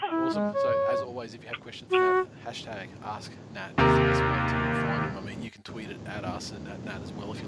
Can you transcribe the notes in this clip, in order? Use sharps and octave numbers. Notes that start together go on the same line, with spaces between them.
E4
G#3
C#5
F#4
D#2 C3 A#4